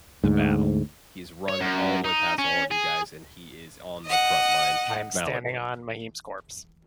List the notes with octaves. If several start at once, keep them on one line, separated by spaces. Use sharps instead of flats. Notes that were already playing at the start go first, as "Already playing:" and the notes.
D2 G#2
C#5
F#2
D#4
C#4
G#4
D#5 F#5